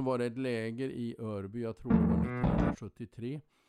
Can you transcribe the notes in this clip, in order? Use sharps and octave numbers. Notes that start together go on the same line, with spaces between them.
D#2 F3 A3 A#3
B2
E1 B1 E2
E1 A#1 A#2 D3